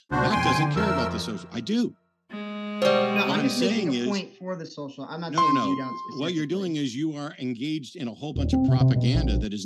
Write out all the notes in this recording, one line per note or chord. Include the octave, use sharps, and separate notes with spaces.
C#2 B2 D4 F#4 C5
F2 B2 G5 G#5 C6
D3
F2 A3 A#4 E6
G#3
B2 G3 C5 D5
D#7
C6
D#1
C4
C3
C3
B2
A#1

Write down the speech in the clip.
Matt doesn't care about the social. I do. No, What I'm I'm just making a is- point for the social. I'm not No, saying no, you no. What you're doing is you are engaged in a whole bunch of propaganda that is